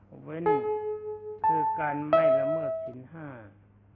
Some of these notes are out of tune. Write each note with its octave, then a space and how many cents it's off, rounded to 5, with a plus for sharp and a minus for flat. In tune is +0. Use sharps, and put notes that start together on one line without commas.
G#4 +40
A5 +0
E5 -25